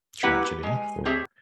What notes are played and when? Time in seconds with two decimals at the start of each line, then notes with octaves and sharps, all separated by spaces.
0.23 F#3 A#3 E4 G4 B4 F#5
0.44 B4
0.63 G#3 G#5
1.05 C4 G4 G#4 C#5 E5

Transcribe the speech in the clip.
tragedy or